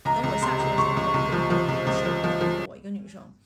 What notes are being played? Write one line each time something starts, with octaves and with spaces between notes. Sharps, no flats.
C#2 A#5
C#2
C3 C6
C#2
C#2 C#6
C#2
C#2
F3
F3
C#2
C#2
F3
F3
F3